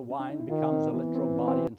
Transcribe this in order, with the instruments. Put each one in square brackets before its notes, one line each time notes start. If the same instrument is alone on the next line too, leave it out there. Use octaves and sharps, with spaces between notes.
[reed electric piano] C#4
D4
D#4
E4
[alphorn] D#3 [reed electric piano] F4
[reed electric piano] C4
[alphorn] E3 [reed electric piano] B3
[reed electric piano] C4
C#4
C4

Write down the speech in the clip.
wine becomes a literal body and